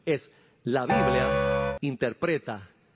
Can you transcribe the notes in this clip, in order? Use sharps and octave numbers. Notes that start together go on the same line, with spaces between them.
C#2 B4 C#5 G5 A6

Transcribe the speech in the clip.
Es la Biblia interpreta